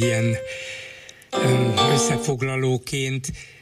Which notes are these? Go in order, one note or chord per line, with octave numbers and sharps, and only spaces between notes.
C5
A1 G3 C4
D3 A#3 G4 G5 A5 C#6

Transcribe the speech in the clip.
ilyen összefoglalóként,